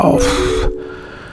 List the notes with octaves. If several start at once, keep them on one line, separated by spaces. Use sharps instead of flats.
C#4
B4
D4
F#4
A4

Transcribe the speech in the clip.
pff.